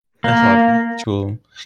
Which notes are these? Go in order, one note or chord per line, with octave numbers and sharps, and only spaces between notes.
A#3